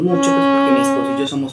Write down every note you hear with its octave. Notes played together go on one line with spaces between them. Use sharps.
C#4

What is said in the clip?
mucho pues porque mi esposo y yo somos